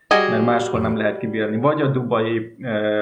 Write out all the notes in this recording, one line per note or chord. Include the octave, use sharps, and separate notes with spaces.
G3 F#4 G#4 D#5 G#5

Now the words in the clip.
mert máshol nem lehet kibírni. Vagy a dubai